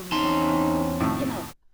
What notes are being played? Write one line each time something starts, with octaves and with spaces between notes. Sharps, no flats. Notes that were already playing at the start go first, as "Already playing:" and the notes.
E2 C4 C#4 D#4 A5 C6
F2 A2 D#3